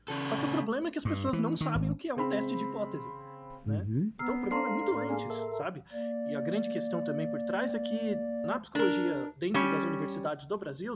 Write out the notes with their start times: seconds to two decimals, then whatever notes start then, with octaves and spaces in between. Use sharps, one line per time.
0.08 C#3 A4
1.05 G2
1.33 E3
1.61 D#3
1.75 G#1
2.16 C#3 C4 B5
4.19 B3 A#5 E6 F6 C7
4.51 D4 A4 C5 F5 A#5 C6 C7
4.91 A2 A#3 D5
5.09 G#4 G#5
5.30 A4 A#4 E5
5.92 A#3 D5
8.75 D4 A#4
9.54 G3 C#4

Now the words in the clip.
Só que o problema é que as pessoas não sabem o que é um teste de hipótese. Né? Uhum. Então o problema é muito antes, sabe? E a grande questão também por trás é que na psicologia, dentro das universidades do Brasil,